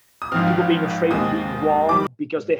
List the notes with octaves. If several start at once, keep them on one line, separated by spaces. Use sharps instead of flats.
D#6
G#1 G#2 F3 C4 F6
D#2 D#3 G#3 C4 D#6
D#3 G3 D6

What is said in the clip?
people being afraid of being wrong because they mm.